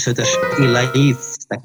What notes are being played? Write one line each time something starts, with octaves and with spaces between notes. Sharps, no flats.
C5
D#5
B4
A#4
E5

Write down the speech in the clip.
что это шилаиф, так